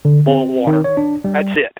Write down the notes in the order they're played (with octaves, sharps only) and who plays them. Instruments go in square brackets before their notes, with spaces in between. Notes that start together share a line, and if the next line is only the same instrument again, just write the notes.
[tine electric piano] D3
C4
D#3
C#5
D4
G3